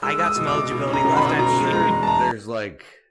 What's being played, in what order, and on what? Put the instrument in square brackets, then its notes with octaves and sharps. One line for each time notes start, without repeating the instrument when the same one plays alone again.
[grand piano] G#3 E6
G#3 E6
D#6
B2
D6
B2
B2
C#4
A#5
B2
B5
B2
B2 A#5
G#3
G#3 A#5
E2
A5
A#5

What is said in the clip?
I got some eligibility Well, left. I I'm believe. sure there's like